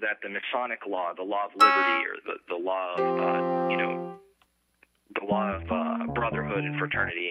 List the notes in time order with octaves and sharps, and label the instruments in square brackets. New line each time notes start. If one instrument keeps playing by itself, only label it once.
[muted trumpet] C#4 [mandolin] E6
[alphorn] F3 [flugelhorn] C4 [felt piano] G4 C5
[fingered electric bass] G3
E2
A#3
C#2
D2
D3
F1